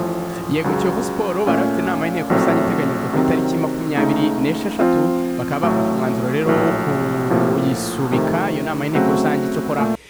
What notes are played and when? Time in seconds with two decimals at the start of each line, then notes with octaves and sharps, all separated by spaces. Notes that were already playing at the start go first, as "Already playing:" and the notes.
Already playing: A1 A2 F3
0.64 C#2 C#3 F#3
1.47 A#2 A3 C#4 A4
2.30 A#1 A2 F#3 A3 C4
3.13 C3 D#3 F#3 C4
3.97 C#2 C#3 A3 D#4
4.80 F3 C4 F4
5.63 A1 A2 F#3 A3
6.46 A#1 A2 F#3
7.29 A#1 A2 F3 A#3
8.12 F2 C3 D#3 A3
8.95 C#3 F#3 A3 C4 F#4
9.78 A#2 A3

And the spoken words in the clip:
y'inteko rusange. Yego kiyovu siporo bari bafite inama y'inteko rusange iteganyijwe ku itariki makumyabiri n'esheshatu bakaba bafashe umwanzuro rero wo kuyisubika. Iyo nama y'inteko rusange cyokora